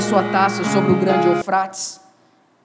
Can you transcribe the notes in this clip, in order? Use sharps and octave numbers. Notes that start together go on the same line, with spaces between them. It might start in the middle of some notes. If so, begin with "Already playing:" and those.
Already playing: A#2 G#3 F#4
C#3 G#3
F4 G#4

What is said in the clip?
sua taça sobre o grande Eufrates.